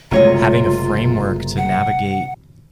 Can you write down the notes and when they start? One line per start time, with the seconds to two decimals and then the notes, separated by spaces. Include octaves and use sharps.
0.11 F#1 C3 G#3 A3 F4 C#5 D#5 A#5
1.57 F#5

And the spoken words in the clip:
having a framework to navigate